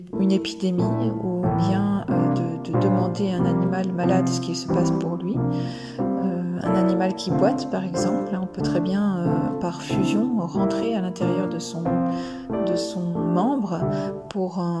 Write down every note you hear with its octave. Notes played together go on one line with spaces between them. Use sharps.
A3 E4 A#4
A#2 A3 E4
A2 E3 A#3 E4 A4
C3 G3 A#3 D4 F4
A#2 G3 D4 F4 C5
C3 G3 A#3
C3 F3 C4
E3 G3 C4
C3 F3 A#3 D4
G3 C4 F4
A#3 E4 A4 D5
D3 A3 C4 F4
G3 D4 F4 A4 C5
D3 A3 D4
D3 A3 C4 F4 A4
D3 A3 C4 E4 A4
G3 A#3 E4 A#4 E5
F3 A#3 D4
F3 C4 F4
A3 E4 G4 D5
A3 D4 G4
D3 G3 D4 A4 E5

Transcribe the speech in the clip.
une épidémie ou bien euh, de, demander à un animal malade ce qui se passe pour lui. un animal qui boite par exemple, hein, on peut très bien par fusion rentrer à l'intérieur de son, de son membre pour